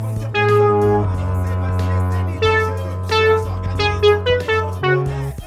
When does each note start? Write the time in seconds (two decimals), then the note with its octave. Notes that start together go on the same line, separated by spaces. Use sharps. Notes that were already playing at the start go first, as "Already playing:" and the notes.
Already playing: A2
0.34 A2 G#4
0.69 G#2
1.03 F#2
2.42 F#2 A4
3.11 A4
3.79 G#4
4.02 G#4
4.26 B4
4.48 F#2 A4
4.83 C#3 F#4